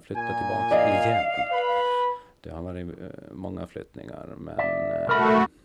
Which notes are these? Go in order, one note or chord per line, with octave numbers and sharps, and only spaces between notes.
A#2 G#5
D5 D#5 F5
B4 B5
D5 E5
C2 A3 F#4 A#4 B5